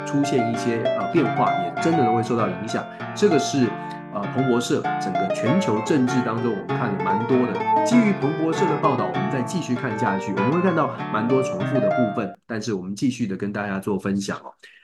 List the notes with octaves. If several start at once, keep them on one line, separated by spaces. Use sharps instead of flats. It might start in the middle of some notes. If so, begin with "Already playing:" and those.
Already playing: D3 G3
F5
F5
B2 G3 F5
E5
F5
C#3 E3 G3
F5
F#5
F5
A2 F#3 A3 F5
F#5
C3 F3 A3
F5
A#2 F#3 A3
F5
D3 F3 A3
C#3 F3
F5
D3 F3 G#3 F#5
F5
D#5
A2 F#3 A3 C#5
C5
G#4
G4
C#3 F3 A3 F#4
G4
C#3 F#3 A3 G#4
A4
A#4
A#4
A2 F#3 A3
A#4
A4
D#4
C#3 F3 A3 E4
F4
G4
D3 F#3 A3 A4
G#4
G#4
F#4
C#3 E3 A3 F#4
B2 G3
A4
A#4
A#2 F3 G#3 B4
C5
C#5
D3 F#3 A3
D5
C3 D#3
D#5
F5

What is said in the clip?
出现一些呃变化，也真的都会受到影响。这个是呃彭博社整个全球政治当中我们看了蛮多的。基于彭博社的报道，我们再继续看下去，我们会看到蛮多重复的部分，但是我们继续的跟大家做分享哦。